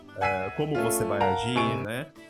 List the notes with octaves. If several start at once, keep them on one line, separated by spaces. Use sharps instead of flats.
F#5 G#5 E6 B6 C7 D#7
A3 C#4 F4
A#4 F5 F#5 A5 A#5
F#1 C3 G#5 C#6 D7